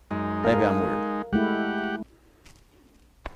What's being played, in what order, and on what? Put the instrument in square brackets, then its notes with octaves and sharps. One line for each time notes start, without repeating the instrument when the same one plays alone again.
[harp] F#2 [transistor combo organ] G#3 D#4
[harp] A4 A#4 F5
[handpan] G#3 A3 E4 [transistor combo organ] G4 F#5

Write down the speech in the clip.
Maybe I'm weird.